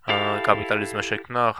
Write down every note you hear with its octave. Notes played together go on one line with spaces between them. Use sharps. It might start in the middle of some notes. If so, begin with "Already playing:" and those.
E4 G4 A4 F5